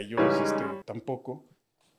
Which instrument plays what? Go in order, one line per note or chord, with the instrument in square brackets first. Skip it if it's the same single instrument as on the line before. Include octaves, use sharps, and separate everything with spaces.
[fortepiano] C#3 E3 [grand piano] G3 C#5 [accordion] G#3 C#4 [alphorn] D#4